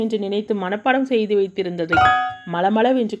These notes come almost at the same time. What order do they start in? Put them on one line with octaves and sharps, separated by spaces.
F6 F#5 D#6 G#6